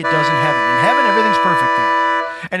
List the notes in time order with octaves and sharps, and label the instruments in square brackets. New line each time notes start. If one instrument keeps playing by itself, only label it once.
[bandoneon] E4 B4 D5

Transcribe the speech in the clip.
it does in heaven. In heaven, everything's perfect there. And